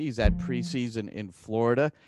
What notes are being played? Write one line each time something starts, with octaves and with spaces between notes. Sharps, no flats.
F3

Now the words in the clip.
He's at preseason in Florida.